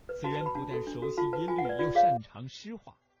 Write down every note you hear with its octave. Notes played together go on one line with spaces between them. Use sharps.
B4
F#4 A5
A5
B4
B5
D4 A5
F#4 A4
D4
F#4 A4
F4 A5
B4 A5
F4 G#5
F#5
B4 D5
F4 D5
G#4 C#5 F5